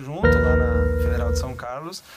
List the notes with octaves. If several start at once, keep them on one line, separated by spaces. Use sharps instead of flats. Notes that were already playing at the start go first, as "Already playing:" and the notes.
A#1 D#2 A#4 B4 F6 A#6